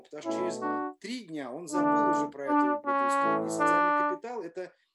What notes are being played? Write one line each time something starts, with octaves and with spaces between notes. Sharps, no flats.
B2 A3 C#4 E4
D4 F#4
E2 D3 A3 D4
D4
C#4
A2 E3 A3
D4